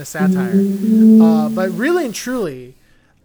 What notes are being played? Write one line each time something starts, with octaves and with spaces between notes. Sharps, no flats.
F#3
G3
A3